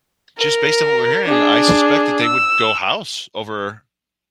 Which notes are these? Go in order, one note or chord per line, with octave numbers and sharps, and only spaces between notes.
A#4
D4 G#4
E6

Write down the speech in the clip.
just based on what we're hearing i suspect that they would go house over